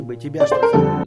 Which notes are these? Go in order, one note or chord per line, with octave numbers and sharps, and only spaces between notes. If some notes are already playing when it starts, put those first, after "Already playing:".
Already playing: A#2
D5
C5
A#4
F2 D3 G3 A4